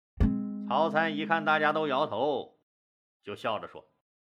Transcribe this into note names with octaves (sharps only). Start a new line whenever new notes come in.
G#3 C4